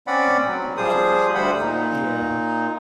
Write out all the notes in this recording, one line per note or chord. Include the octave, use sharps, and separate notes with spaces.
C4 C#4 D5 F#5 B5
F#3
F3 G3 G#4 C5 D#6
D2 G3 C5 F#5 B5
A#2 D#4